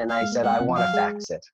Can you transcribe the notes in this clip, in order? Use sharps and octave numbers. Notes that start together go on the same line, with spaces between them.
A#3 F5
G#3
A#3
G#3 F#5
A#3
C3 C4
F3 F4
F#3 F#4 F5
G#3 G#4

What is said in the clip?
And I said, I want to fax it.